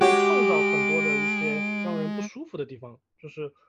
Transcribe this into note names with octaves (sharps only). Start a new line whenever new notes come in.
G#3 F#4 G4 C#5 D7